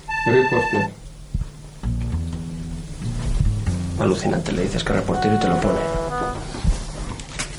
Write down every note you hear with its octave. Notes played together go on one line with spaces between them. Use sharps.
A5
A#1
E2
A#1
G#2
F2
F#4
E3
B3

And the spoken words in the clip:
Reporter. Alucinante, le dices que reportero y te lo pone.